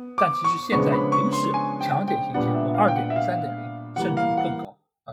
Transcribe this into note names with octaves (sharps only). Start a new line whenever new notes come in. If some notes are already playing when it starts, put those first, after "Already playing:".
Already playing: B3
D6
C#6
C#3 F3 G#3 B3 D4 C#6
B5
C#6
C6
G#5
G5
G5
A#2 G3 B3 D4 F#5
E5
F5
G5
F#5
E5
F5
E3 G3 A#3 F#5
F5
F#5